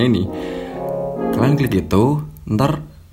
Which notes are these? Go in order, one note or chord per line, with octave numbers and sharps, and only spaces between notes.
F#2 F3 C4 D#4
F2 C#3 F3 G#3 F#4
G#2 F3 A#3 C#4 G#4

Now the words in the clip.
ini kalian klik itu ntar